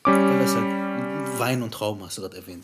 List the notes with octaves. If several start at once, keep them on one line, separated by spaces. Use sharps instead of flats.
G3 C#4 D6